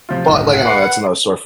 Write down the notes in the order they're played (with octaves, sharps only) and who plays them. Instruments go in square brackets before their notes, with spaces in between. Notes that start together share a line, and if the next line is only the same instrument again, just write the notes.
[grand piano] C3 F3 F4
D1 G1 D#3
[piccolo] F#5
[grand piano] B4 C7 C#7